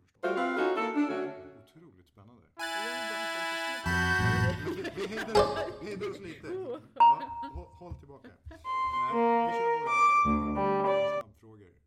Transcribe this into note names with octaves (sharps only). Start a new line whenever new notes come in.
G3 A3 F4 F#4 C5
C4 F4 B4 F5
C#4 D#4 F4 F#4 A4
A#3 E4 A4
D4
D3 A3 C#4 F#4
E4 G#5 F#6 A6
F2 F#4 A5 B5 G6
A1 F#2 A#2
G#4 C5 D5
A#5
C6
A#3
A#4
D6
D2
G3
D5